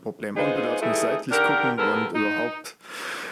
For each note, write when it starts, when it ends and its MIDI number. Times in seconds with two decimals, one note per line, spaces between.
0.37 0.78 56
0.37 0.78 59
0.37 0.78 63
0.37 0.78 65
0.37 0.78 68
0.37 0.78 72
0.81 1.17 52
0.81 1.17 55
0.81 1.17 57
0.81 1.17 63
0.81 1.17 64
0.81 1.17 68
1.31 1.70 50
1.31 1.70 51
1.31 1.70 62
1.31 1.70 67
1.31 1.70 70
1.78 2.07 39
1.78 2.07 56
1.78 2.07 59
1.78 2.07 69
1.78 2.07 70
2.14 2.57 63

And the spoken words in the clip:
Problem. Und du darfst nicht seitlich gucken und überhaupt